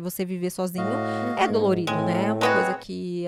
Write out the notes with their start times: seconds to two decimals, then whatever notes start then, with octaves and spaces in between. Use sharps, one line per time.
0.78 A2 F#4 D#5 F5
1.49 G#2
1.87 A2 G#3 C4
2.41 G#3 B3 C4 F#4 G#4 C#5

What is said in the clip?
você viver sozinho é Uhum. dolorido, né? É uma coisa que